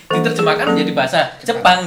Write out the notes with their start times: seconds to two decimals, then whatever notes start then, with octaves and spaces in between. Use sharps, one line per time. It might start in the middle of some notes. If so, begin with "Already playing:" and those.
0.10 E3 G3 A#3 D4 A4
0.39 G#4
0.67 F#3 A#3 C#4 A4